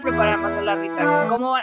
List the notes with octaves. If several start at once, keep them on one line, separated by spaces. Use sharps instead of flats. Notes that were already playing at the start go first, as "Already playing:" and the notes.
E2 E4
E2
E3
E3 D4
A3